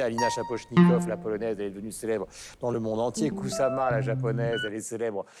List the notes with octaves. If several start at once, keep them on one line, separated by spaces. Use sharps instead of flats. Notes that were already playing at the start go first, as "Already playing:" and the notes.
A#5
F3
A3
G3
E5
C3
F#6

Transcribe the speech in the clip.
Alina Chapochnikov, la polonaise, elle est devenue célèbre dans le monde entier. Kusama, la japonaise, elle est célèbre